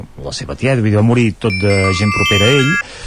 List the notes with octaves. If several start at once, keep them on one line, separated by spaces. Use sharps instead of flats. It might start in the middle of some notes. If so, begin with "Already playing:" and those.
D7
C7
D6
D6
E7
G7
F6
G#6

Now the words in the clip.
la seva tieta, va morir tot de gent propera a ell,